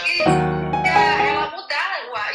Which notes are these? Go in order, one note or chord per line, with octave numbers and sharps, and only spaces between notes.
D#5
D#2 D#3 F#3 F#4 F#5
G#5
F#5
G#4 G#5
G#4 G#5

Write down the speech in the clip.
Que ela mudar.